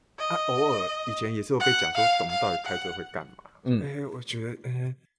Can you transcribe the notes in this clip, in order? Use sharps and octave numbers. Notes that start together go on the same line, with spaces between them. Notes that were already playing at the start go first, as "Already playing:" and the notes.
D#5
F#5
F5
F5
F#5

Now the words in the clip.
啊，偶尔以前也是有被讲说，我们到底开这会干嘛？嗯，哎，我觉得，哎，